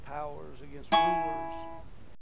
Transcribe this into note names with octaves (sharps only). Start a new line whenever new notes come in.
E4 G#5 C#6